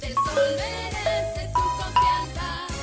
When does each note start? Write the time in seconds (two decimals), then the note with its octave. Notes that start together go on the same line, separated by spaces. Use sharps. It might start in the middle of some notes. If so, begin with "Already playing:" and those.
0.17 C#6
0.37 C#5
1.06 E5
1.55 B5
1.96 B5